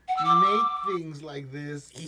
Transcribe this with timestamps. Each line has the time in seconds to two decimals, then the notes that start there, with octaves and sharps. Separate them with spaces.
0.08 F#5
0.17 E6
0.25 D6